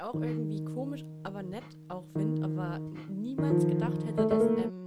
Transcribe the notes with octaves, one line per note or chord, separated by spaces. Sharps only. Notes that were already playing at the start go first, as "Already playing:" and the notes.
D#3
D#3
D#3
F3
A3
A3
A#3